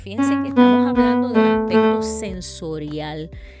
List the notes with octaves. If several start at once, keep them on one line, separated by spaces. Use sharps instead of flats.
C#4
B3
B3
A3
A3